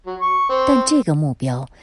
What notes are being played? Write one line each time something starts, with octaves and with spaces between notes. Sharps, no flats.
F#3
C#6
C4